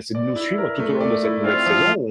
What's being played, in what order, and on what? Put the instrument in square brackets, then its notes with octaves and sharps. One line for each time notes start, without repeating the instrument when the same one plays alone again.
[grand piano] D5
E4
A#4
A3
D5
E4
[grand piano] C4 [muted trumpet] F4
[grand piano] F3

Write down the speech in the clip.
c'est de nous suivre tout au long de cette nouvelle saison où